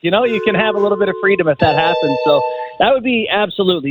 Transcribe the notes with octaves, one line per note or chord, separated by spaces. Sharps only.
F#4 A4 C6
A#4 B4 D#5 A5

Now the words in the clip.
You know, you can have a little bit of freedom if that happens. So that would be absolutely.